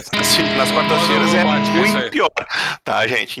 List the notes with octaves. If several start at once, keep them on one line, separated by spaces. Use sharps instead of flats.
G#3 E4